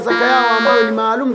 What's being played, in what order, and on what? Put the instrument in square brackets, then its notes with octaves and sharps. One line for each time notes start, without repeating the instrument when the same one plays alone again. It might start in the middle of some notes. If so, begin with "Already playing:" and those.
[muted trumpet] A#3 [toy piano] F4
[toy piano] C#5 B5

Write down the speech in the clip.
zaka yao ambayo ni maalum